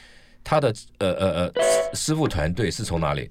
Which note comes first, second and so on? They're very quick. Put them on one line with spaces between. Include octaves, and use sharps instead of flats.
B4 E5 C#5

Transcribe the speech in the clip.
他的呃呃呃师傅团队是从哪里？